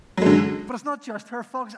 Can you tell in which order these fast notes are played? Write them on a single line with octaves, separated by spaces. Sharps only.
F#3 G#3 D3